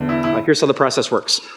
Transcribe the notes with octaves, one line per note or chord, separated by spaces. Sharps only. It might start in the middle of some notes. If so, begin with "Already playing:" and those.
Already playing: E2 D3
E4
E4